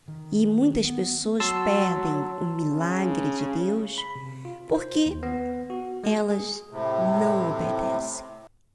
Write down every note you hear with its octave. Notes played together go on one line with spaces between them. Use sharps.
D#3
B3
F#3 A5 C6 E6
C#3
B5
C3
F4
C5
D#2
B3
F#4
G#3
G#4
A2 C3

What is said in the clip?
E muitas pessoas perdem o milagre de Deus porque elas não obedecem.